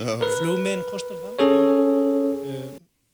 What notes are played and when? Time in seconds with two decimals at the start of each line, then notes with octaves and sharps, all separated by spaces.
0.21 A#4 B4
1.39 C#4 G#4 A4 C#5